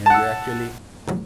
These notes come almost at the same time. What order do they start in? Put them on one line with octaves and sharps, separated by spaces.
A5 F#5 E6